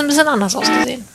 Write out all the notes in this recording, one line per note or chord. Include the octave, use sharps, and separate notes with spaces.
A3 D#4 F#4 A4